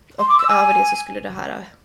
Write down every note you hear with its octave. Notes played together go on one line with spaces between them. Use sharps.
C6
D6
E6
G#5